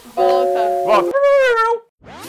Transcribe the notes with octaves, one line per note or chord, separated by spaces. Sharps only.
F#4 C#5 F5
F5
F4 C5